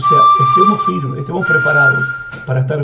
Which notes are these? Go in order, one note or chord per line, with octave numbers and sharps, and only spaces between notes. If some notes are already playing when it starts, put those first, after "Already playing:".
D6
F6